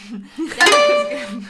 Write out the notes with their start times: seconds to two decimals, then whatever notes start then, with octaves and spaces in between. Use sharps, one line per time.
0.61 F4
0.66 G#4
0.72 D5